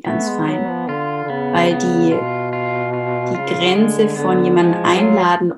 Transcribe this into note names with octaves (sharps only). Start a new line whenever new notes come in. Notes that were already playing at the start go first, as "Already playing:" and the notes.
A3 B3
G#3
F#3 B3
F3
D3 F4
D3
C#3 B3
C#3 B3
B2 F4
F4
F4
C#3 F4
D3 G#3
D3 B3
F3 G#3
F#3 F4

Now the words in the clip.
ganz fein, weil die, die Grenze von jemandem einladen,